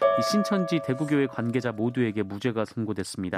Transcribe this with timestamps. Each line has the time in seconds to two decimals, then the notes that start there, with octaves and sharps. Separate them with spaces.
0.02 C#5 E5 D6